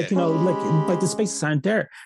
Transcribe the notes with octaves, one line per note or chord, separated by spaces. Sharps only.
G#3 C#4 G4 B5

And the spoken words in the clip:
Like you know, like like the spaces aren't there.